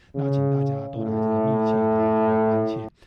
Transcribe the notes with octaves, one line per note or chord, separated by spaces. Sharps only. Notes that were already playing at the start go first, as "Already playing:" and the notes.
C#3
A2